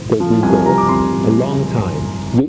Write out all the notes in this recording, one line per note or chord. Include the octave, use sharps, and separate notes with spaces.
F3
C2 G#5
C3 A#5
D6
C2 C6
F3